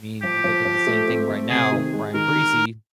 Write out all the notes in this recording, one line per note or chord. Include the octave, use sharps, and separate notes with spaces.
F3 G4
F3
F3
A3
C4
A3
C3 G#4
D#3
G#3
D#3 A#4
D#3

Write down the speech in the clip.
mean, you look at the same thing right now. Bryan Bresee,